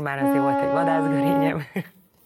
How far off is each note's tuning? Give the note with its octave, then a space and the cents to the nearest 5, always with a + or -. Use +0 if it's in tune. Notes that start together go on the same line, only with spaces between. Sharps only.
C#4 +10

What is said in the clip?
már azért volt egy vadászgörényem,